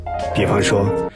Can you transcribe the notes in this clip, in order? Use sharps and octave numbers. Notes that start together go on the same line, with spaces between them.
F5
D#5
C#5
C5
F2 C#3 A#4
A#4
A4